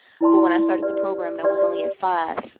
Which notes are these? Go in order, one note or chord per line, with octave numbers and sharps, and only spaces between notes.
E4 B4 D5 A5 C6
G4 B4 D5
G4 B4 D5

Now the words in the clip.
but when I started the program, that was only at five,